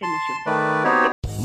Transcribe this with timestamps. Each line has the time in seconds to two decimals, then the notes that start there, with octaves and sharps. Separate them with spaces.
0.03 A5 C6
0.46 D#3 A3 B4 D5
0.84 B3 C4 D#4 F#4 G4 C#5